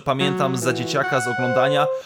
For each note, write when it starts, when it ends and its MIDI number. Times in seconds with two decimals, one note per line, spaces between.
0.21 0.59 54
0.61 1.10 45
0.61 0.97 52
0.61 1.10 65
0.61 1.10 66
1.04 1.74 78
1.39 1.96 72